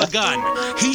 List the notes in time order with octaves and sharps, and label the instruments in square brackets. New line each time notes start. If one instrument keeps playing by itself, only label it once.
[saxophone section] B3
[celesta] A#5
[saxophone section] D#4 A#4 C#5 [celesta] C#6
[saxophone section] B3 [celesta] F6
[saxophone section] D#4 A#4 C#5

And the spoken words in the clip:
a gun. He